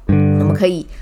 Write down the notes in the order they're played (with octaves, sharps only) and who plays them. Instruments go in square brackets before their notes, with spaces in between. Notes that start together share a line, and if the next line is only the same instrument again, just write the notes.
[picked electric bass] G2 D3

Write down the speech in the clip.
我们可以